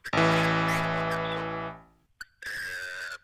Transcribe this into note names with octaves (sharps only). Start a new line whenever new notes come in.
A1 E3